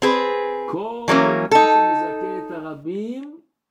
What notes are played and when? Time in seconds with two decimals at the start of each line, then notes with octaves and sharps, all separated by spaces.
0.02 C4 G#4 B4
1.08 E3 F#3 A#3 C#4
1.51 D#4 A4